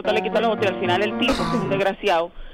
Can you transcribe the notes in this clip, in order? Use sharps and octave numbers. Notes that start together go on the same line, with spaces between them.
F#3
A#3
A#2
A#2
A#3
E3
C#3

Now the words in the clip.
otra le quitó a la otra, y al final el tipo, que es un desgraciado,